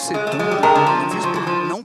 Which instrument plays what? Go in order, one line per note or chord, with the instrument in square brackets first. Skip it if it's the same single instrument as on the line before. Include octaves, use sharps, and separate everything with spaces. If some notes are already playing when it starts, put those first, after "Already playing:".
Already playing: [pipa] C#4 F4
[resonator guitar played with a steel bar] G#3
A3
G#3
G3
[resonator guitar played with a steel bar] G#3 [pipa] A3 D4 G4 A#4
[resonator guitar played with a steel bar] D3
F3
F#3
F3
E3
F3